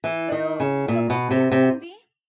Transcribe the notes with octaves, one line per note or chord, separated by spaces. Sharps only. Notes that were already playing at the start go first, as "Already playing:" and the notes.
E3
D#3
C#3
A#2
B2
C3
C3